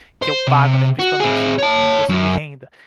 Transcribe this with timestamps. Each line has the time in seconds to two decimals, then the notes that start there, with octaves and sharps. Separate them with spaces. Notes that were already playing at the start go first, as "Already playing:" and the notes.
0.22 C5
0.48 C3
0.99 F#4
1.20 C4 G#4
1.58 C#5 A5
2.09 F#2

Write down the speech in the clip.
que eu pago, né? Principalmente o imposto de renda.